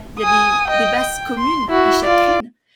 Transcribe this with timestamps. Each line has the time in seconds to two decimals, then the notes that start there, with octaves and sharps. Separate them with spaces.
0.20 G#5 D#6
0.68 D#5 G5
0.99 G5
1.39 C6
1.69 E4 F#4
2.03 F4 D5